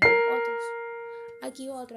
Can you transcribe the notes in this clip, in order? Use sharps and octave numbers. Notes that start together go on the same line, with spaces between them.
A#4 C7